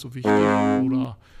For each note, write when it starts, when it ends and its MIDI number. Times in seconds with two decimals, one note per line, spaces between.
0.25 0.77 44
0.25 1.01 60